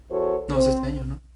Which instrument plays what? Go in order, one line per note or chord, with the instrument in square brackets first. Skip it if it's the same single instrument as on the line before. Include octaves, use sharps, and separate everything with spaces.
[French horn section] E2 F#4 A4 C5 C#5
C4